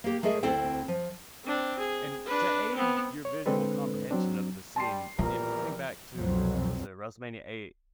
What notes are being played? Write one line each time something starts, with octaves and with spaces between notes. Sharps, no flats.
A#3 G4
G#3 A3 G#4 A#4 D#5 E5
D2 C4 E4 A4 D5 G5
F3
C4 D4
G#4
D4 B4
B3 C4
C#5
D3 G#3 C4 D4 A4 B4
F#3 C4 D4
G3 A5 C6 C7
A#1 E2 F3 G3 A#4
C2 F2 B2 F#3 C4